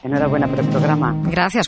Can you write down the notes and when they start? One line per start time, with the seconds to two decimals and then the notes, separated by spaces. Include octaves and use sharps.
0.10 A#2 C#3 G#3 C4
0.27 C3
0.43 C#3
0.60 D#3
0.76 D#3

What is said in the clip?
Enhorabuena por el programa. Gracias.